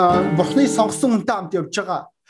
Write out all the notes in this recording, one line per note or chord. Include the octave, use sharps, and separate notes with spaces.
D#3 G3 D4 A4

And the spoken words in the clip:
бурхны сонгосон хүнтэй хамт явж байгаа.